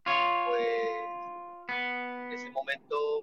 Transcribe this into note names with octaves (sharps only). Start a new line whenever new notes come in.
F4 C#5
B3